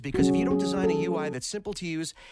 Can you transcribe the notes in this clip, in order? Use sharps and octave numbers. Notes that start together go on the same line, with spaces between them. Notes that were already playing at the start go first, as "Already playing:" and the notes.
F#4
F#3 C#4 G#4
G#4
G#4
A4